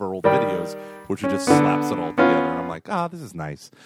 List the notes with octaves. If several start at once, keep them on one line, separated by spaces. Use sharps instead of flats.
D#3 G3 G5
C#4
D3 B3
B3 C#4 F4